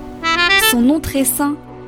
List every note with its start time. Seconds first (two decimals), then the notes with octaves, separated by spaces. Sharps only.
0.24 E4
0.36 F4
0.49 G4
0.61 A4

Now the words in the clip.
Son nom très saint,